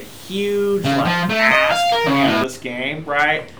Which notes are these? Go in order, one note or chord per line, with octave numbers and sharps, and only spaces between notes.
C#3
F3
A3
D#5
F5
A#4
C#3
A2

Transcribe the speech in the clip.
huge like ask coming out of this game, right?